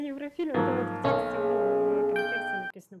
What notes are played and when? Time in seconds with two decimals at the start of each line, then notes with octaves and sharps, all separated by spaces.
0.54 G#2 F3 F#3 A#3
1.04 B1 A#3 C#4
1.35 G#4
2.16 G5 G6